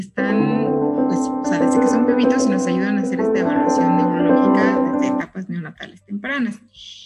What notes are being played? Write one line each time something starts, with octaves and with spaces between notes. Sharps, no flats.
C4
A3
D3
B3
C4
D4
C4
D4
C4
B3
B3
C4
B3
C4
C4
B3
A3
C4
D4
D4
C4
C4
B3
D4
C4
G3
C4
C4
D4